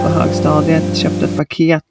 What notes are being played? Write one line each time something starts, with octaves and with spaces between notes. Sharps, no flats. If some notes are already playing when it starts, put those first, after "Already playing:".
Already playing: G2 F3 G5
G2 F3